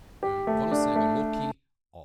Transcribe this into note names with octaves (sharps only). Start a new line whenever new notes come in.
G4
A3
D4
A3